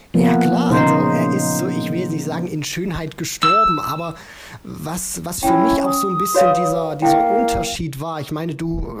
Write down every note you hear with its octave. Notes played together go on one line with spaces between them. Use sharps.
F3 A#3 B3
A#2 C#3 D#4 C5
E6
C#4 E4 G5
D#6
F#4 B4 C#5 F5
A#3 E4 F5 G5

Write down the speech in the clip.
Ja klar, also er ist so, ich will jetzt nicht sagen in Schönheit gestorben, aber was, was für mich auch so ein bisschen dieser, dieser Unterschied war, ich meine, du